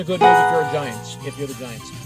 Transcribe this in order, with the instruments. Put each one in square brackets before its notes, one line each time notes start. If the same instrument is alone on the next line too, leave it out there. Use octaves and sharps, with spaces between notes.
[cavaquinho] G#4 B4 F#5 A#5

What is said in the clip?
a good move if you're a Giants. If you're the Giants,